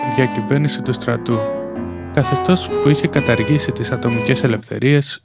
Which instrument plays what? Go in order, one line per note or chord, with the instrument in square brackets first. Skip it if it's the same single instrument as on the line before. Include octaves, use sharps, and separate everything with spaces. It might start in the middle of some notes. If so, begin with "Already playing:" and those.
Already playing: [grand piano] B3 [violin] D4
[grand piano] G#2
F#3
B3
A1
F3
[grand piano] A2 [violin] C#4
[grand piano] F3
F2
F1
[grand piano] F1 [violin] F#4
[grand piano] F1
[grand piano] F2 [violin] G#4
[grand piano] D3
[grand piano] F2 [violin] B4
[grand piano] G#3
G#3
B3
[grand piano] G#2 [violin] B4
[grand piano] F3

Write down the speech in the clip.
διακυβέρνηση του στρατού καθεστώς που είχε καταργήσει τις ατομικές ελευθερίες,